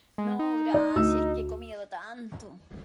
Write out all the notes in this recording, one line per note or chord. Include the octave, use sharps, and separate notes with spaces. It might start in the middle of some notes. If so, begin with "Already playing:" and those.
G#3
D#4
D5
D2 E6